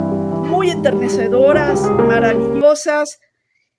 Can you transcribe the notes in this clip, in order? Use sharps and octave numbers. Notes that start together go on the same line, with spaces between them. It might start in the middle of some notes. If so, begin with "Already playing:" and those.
Already playing: G2 E3 C4 E4
G3
E3
G3
G#2
G3
G3
C#4
C#2 F4
G3 G4
C#2
G#3 G#4
C#2 A#3 A#4
C#4
G3